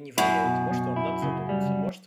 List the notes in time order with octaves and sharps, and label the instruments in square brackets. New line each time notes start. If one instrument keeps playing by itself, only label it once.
[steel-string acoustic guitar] F#2 [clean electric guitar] E4
[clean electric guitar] B2
B2
E4
C#3
G3